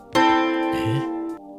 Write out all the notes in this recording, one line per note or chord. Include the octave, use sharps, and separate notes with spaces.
C4 E4 A4 A5 B5